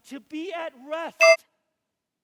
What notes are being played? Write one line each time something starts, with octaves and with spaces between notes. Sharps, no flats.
E5 D6 C7 E7